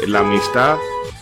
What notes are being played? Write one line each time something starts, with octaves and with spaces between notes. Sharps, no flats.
G#4 B4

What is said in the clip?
la amistad,